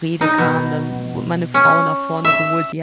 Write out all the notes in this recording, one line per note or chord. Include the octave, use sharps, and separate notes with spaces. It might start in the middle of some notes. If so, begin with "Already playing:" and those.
D#4
B2
C#4
E5